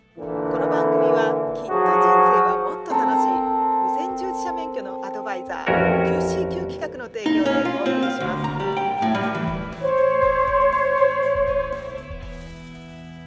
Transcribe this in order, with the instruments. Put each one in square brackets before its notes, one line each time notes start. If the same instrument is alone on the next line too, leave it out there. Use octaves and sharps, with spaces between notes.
[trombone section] A#2 D3 E3
F3 F#3 F#4 G#4
[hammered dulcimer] C4 A4 A#4 A#5
[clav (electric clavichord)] A1 F2 C#4 F#4 A#4 C#5
[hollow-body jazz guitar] D#4
C#4
F4
C4
F5
D2
A#5
G3
G5
A2
G3
E3
[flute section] C5 C#5